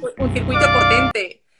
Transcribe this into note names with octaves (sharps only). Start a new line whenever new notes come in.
B1 F#2
D5 F5 D6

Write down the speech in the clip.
Un, un circuito potente,